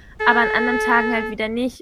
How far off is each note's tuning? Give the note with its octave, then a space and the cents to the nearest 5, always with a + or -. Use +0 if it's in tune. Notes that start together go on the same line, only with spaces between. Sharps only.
A4 -30